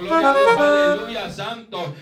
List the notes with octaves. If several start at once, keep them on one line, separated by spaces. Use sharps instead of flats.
E4
C#4
C#5
A#4
D4